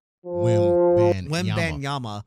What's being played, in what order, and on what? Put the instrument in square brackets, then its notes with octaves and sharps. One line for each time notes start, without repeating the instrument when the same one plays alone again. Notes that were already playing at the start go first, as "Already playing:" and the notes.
[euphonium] F3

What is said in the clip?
Wim Ban Wembanyama.